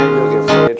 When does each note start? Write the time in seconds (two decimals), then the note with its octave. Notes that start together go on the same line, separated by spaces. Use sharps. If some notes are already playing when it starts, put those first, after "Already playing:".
Already playing: D#3 G#3 C#4 F4
0.48 D#3 G#3 C#4 F4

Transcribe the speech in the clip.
ello, que fue